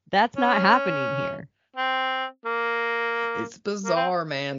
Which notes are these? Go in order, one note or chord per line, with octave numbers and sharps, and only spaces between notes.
C#4
C4
A#3
A#3
C4